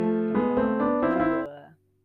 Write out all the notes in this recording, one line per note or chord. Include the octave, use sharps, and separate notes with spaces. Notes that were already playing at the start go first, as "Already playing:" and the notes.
Already playing: F3 A3
G#3 B3
A3 C4
B3 D4
C4 E4
F4
C4 E4